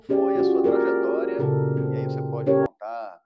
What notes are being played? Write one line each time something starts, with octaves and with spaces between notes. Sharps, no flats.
C#4 G4 G#4 D5
F4 F#4
G#4 A#4 D5
A#2 C#3 A4 A#4
C4
C#4 G4 A4 A#4 C#5